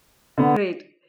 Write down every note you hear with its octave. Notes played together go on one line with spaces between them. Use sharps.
D3 B3